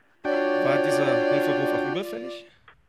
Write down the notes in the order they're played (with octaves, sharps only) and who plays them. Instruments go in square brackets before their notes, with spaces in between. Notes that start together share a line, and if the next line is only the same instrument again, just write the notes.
[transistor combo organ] D4 F#4 G5 [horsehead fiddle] F4 D5 [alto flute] C#5